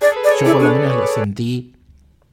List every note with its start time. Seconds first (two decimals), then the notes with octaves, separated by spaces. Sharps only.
0.01 G#4 D5
0.12 A4
0.16 B4
0.24 D5
0.31 C#5
0.45 E4 D5
0.60 D4